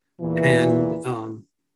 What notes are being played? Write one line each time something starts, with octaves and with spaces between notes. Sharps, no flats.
E2 A#2 E3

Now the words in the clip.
And um,